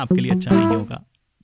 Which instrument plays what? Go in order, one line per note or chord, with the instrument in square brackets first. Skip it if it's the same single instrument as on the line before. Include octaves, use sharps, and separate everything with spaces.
[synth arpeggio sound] F#3
F#3
[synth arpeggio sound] G3 [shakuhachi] E4
[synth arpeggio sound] A#3